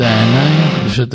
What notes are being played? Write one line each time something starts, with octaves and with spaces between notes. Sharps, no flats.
F2 G3